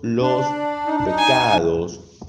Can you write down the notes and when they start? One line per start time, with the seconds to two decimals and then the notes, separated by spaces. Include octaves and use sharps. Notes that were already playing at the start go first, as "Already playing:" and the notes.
0.21 D4
0.86 D#4
0.95 D4
1.05 D#4
1.18 G#5